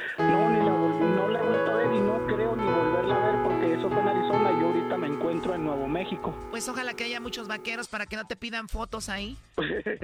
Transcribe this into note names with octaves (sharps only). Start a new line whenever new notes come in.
E3 G#4
A2
A2 B4
A2 B4
C#5
B4
B2 B4
B2
A4
B2 B4
B2 G#4
B2 E4
B2 G#4
B2 A4